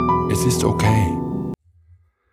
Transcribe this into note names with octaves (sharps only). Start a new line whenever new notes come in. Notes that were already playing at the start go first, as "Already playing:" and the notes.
Already playing: E1 E2 F#3 D6
B2 B5
E1
F#3
E2
B2
C#2 A5
C#2
B2
G3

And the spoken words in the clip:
Es ist okay.